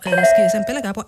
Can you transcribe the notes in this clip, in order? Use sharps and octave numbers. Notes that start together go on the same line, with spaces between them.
A#5
C#5
F#5
E5